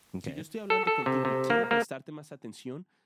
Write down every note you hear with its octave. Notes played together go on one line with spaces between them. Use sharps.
A4
A4
C3
C3
A#3
A#3